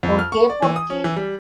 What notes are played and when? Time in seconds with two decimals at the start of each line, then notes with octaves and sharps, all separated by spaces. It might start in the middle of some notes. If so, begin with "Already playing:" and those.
0.03 F2
0.19 F6
0.32 C#6
0.50 D5
0.62 E3
0.76 D#6
0.90 C#4
1.04 E3
1.16 G3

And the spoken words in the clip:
¿Por qué? Porque